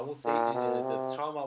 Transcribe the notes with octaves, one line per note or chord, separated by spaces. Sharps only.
A#2
B2
C3